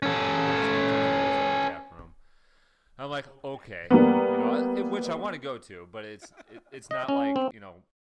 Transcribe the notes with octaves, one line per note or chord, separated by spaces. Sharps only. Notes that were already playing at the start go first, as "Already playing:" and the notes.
C#4 A4
G3 A#3 B3
D#5
C#4
C4